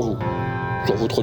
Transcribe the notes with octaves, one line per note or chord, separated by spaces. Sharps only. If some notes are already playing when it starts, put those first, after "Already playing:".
F2 G4 G5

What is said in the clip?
vous, sur votre